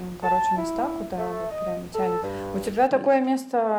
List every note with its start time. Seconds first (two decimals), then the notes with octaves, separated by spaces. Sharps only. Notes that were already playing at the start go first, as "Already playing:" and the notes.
0.23 A5
0.57 E4
1.18 A3
1.50 D#5
1.94 A4
2.23 G2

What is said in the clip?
короче, места, куда вот прямо тянет. У тебя такое место